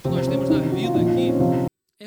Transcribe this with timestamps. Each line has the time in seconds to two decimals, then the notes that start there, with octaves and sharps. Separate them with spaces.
0.05 C3 F3 C4
0.16 C4
0.27 C#4
0.38 C#4
0.50 C3 D#3 D#4
0.72 F#4
0.84 F4
0.95 A#2 F3 D#4
1.06 F4
1.17 C4
1.28 C#4
1.39 C3 F3 F4